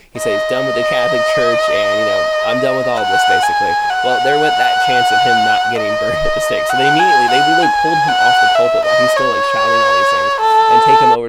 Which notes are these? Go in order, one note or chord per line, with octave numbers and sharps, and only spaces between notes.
D#5
F#5
G#5
F#5
D#5
F#5
G#5
F#5
G#5
F#5
E5
D#5
C#5
A4